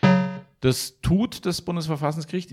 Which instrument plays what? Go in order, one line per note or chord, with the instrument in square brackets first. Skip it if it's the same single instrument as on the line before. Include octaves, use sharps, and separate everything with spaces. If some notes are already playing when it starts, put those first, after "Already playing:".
[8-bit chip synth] C#3 F#3